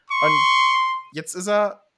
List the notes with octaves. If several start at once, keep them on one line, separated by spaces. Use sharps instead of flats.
C6 C#6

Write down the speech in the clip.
Und jetzt ist er,